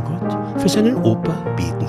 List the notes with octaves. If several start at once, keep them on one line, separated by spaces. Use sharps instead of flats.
G#3
C#4
F3